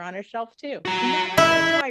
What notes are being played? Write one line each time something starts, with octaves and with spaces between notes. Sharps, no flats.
F#4 A#5
E4 E5